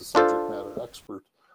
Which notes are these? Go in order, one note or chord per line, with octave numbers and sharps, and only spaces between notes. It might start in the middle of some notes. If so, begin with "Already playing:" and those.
D4 F4 A4 C5